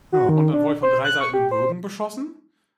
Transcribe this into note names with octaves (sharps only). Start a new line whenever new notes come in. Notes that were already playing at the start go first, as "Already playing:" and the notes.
F#4
D#3
D4
C5
F#6
C#6
G4
C5